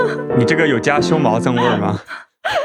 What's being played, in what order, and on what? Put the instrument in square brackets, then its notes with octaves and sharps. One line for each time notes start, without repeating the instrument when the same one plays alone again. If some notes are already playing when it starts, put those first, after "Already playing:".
Already playing: [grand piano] D3 F#3 A#3 D4 [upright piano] A4
[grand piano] G3 A#3 D#4 F#4 A4 [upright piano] A#4
[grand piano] F3 A3 C4 [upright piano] F4
[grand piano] F3 A#3 D#4 G4 B4